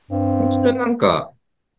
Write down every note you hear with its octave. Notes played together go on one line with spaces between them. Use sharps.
G2 C4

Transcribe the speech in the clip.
はい。それなんか、